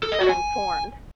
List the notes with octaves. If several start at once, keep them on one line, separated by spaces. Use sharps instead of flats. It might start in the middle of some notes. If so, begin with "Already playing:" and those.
A4
D#5
F#4
G#5